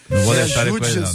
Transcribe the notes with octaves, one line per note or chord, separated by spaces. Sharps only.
C5
C5
C#5